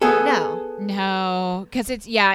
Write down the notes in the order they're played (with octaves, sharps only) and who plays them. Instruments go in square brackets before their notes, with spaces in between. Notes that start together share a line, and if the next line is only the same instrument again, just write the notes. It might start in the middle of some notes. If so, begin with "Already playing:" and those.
[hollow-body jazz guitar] B3 G#4 A4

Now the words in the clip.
"No." No, because it's yeah.